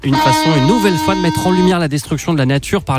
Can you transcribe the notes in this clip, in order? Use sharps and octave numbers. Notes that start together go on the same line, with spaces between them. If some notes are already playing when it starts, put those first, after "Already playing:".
D#4 A#5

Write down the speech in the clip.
Une façon, une nouvelle fois, de mettre en lumière la destruction de la nature par